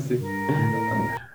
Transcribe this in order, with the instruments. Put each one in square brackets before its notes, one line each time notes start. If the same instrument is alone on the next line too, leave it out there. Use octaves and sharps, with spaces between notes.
[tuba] G2 [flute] A#4
[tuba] A2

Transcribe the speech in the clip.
Sim.